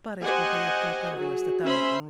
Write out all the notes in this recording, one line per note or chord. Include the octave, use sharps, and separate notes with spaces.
G4 C5 D#5 F#5 G#5
F#3 F#4 G#4
C#4 C5 E5 B5 C6